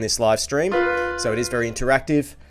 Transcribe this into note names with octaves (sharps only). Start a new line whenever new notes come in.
F4 B4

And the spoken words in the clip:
this live stream. So it is very interactive.